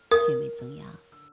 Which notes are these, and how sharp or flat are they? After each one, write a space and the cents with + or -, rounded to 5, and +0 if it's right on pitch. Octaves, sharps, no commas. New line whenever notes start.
A#4 +5 D#6 +0